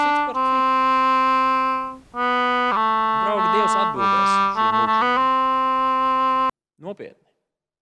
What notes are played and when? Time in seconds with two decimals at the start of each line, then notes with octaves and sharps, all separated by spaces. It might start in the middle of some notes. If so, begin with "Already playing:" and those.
Already playing: D4
0.35 C4
2.16 B3
2.72 G3
2.76 A3
3.36 A3
3.97 G3
4.57 A3
4.72 A3
4.87 A3
5.02 B3
5.17 C4